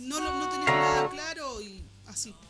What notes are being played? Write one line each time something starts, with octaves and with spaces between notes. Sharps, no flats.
F#4
D3 F#3 A3 F5 A#5